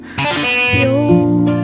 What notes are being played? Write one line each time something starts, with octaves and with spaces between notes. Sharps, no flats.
C#3
D4
F3
D3
B3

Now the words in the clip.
犹